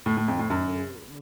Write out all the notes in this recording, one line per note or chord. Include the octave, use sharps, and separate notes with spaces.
A2
A2
F2
A2
F#2